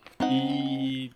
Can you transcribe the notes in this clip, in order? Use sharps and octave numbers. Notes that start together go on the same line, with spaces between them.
G#3 C4 D#4 F#5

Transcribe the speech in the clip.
E.